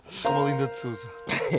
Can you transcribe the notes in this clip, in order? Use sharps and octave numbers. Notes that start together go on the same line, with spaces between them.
A#4 C5 F5 A#5